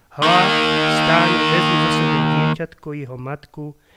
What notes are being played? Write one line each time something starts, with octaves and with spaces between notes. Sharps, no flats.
D#3 A#3